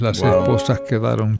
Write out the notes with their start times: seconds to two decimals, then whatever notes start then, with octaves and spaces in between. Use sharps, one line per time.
0.22 G#4
0.31 C#5
0.40 C#4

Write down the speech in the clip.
las esposas quedaron